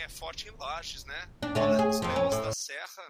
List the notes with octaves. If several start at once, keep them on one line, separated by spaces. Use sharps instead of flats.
D4
D3 A3 C#4
G#4
F2 F3
C#4
A2